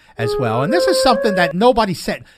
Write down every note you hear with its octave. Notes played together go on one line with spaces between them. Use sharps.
G#4
A4
C5
C5
C#5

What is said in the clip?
as well. And this is something that nobody sent.